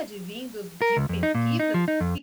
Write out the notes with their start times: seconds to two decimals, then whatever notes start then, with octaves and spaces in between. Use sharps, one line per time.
0.82 A#4
0.97 C#2
1.09 F2
1.23 D#4
1.35 A#2
1.60 D#4
1.74 F3
1.88 D#4
2.01 F2